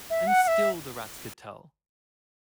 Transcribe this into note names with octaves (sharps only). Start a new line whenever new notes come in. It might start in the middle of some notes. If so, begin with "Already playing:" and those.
E5
F#5
F#5
E5